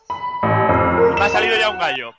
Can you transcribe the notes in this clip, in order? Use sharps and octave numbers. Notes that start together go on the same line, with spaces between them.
B5
A1
F2
A#4
E7
F#4